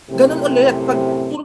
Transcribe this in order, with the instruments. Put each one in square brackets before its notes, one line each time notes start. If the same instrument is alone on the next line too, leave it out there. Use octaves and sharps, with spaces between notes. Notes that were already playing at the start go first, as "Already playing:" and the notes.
[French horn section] F#2 A2 C3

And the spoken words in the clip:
ganun ulit. Pag tulog